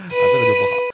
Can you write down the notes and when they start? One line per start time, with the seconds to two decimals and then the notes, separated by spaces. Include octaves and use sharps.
0.12 B4 D#7